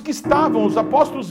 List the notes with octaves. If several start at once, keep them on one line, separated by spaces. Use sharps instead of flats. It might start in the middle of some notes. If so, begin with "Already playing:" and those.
A#1 G#2 D#3 F#3 C#4